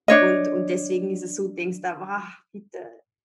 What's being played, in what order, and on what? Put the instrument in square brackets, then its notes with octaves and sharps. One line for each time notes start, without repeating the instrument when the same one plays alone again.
[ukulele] D4 C#5 D#5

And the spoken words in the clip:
und, und deswegen ist es so, du denkst da, wow, bitte,